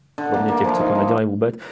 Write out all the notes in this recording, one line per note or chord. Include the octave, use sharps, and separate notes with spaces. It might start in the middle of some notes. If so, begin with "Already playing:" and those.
D3
A#3
A#3
F3
D#4
D#4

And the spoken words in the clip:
kromě těch, co to nedělají vůbec.